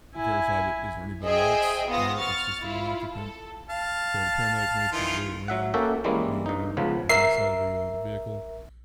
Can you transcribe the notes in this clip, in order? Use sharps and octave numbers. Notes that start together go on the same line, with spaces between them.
E4 G#5
G#4 C5 D#5 E5 G5 G#5
B3 F4 C5 F5 D#6 A#6
C#6 F6 A6
E4 F4
A4
F5 A5
D#3 E3 F4
F#3 E5 F#5
A#3 C#4 F#4 A4 E5 G5
E3 G3 G#3 A#3 C#4 E4
G2 D#4
C#2 C#3 F3 B3
A#4 E5 C7